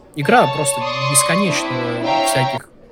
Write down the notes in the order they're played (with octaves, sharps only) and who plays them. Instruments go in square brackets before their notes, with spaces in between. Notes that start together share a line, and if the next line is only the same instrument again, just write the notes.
[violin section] C#5 A5
D5 C6 C#6 D#6
C4 D4 E4
C#5 E5 F5 G5 A#5